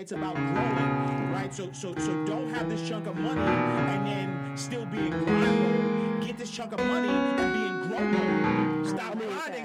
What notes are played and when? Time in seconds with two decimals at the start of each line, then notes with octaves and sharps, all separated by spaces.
0.16 D#3
0.35 C#3
0.56 B2
0.76 C#3
1.96 D#3
2.56 E3
3.16 D#3
3.36 A#2
3.47 B2
3.77 C#3
4.97 D#3
5.12 E3
5.27 G#3
5.42 A#3
6.78 B3
7.08 C#4
7.38 F#4
7.97 G#3
8.13 F#3
8.28 D#3
8.44 B2
8.58 D#3